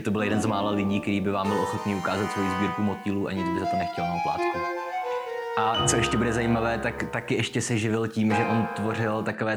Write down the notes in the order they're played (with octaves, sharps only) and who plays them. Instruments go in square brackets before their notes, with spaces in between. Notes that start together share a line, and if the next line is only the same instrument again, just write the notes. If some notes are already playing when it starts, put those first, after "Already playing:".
[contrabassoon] B2 [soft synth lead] D#4
[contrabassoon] F#1 [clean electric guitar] D4 F#5
[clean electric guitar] D#4 [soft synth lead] C5
[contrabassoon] F#1 [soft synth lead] A5
[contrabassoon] A#1 [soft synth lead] D5
[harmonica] G4 D#5 A#5 [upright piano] A4 B4
[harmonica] D#4 G5 C6
[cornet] B3
[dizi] E4
F5
G5
G#5
F4
C5
A5
F#5
B4
A#4
[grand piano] C#2 D#6 F#7
[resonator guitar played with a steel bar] E2 A#3 A4 C5 G5 G#5